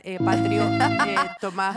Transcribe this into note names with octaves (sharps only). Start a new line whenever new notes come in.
A1 A2 E4 F5